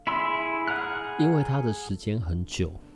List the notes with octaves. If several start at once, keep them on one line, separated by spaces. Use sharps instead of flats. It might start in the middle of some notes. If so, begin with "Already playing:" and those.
E4 G#4 B5 C6 E6
G#4 F#5 A#5 F6 F#6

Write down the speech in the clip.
因为它的时间很久。